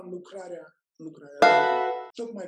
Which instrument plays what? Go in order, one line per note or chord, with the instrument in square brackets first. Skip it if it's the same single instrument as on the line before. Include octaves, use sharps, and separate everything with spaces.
[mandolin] F#4 A4 E5 [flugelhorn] B4 [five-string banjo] F5